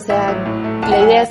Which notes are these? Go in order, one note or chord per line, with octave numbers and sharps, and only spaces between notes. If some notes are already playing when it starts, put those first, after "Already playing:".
A1 E5
F#3
A2
A3
C2 A5
F#5
F#3 G#5
A5